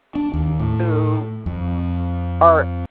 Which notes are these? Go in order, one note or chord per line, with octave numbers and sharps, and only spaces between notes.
D4
D#2
A2
F2